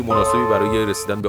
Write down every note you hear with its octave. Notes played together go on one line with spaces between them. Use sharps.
A4 C#5 A5 C6 D#6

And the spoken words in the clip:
مناسبی برای رسیدن به